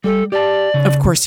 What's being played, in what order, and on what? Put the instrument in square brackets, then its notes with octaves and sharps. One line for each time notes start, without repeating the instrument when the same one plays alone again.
[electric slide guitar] G3 [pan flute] A4
[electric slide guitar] G4 A5 [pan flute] D5
[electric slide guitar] C#3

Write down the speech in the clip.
Of course,